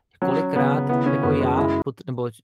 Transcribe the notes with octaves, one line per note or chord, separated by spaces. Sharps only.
F#3 C#4
C#3 B3
B3 E4
C#4
F#2 B3
G#3
G#3 E4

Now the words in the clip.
kolikrát jako já, pot, nebo